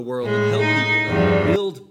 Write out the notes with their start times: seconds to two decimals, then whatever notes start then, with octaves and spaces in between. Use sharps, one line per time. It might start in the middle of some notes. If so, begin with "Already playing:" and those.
0.22 A2 G#3
0.59 D#4
1.08 E2 G2 F3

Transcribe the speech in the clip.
world and help people to build